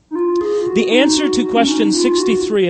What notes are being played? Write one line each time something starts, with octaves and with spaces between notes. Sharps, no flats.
D#4
F4
G#4
F4
F#4
D#4
F#4
F#4
C#4
D#4
F4
F#4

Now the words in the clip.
The answer to question 63